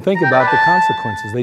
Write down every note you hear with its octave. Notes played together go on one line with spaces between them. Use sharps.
A#5
G5
D5
B4
A5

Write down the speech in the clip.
think about the consequences. They